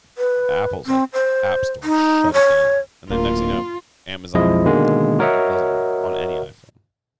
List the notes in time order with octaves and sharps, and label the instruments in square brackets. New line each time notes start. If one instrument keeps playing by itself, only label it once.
[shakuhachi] B4
C4
C5
D#4
C#5
[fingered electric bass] D1 [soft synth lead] A#3 [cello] F4
[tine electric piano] B1 F2 F3 G#3 E4 D#5
B2 D3 D#3 G#3 A#3
F#4 A#4 C#5 D#5 E5 F#5